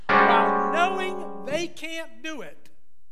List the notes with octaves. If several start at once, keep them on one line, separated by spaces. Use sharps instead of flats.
G3 G#3 C#4 F#4 C5 D5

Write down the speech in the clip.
while knowing they can't do it,